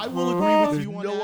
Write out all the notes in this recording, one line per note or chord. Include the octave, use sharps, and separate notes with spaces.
F3
D#4
D4